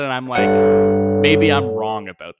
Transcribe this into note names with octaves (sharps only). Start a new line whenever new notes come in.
G2 A4 C#5 F#5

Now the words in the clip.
and I'm like, maybe I'm wrong about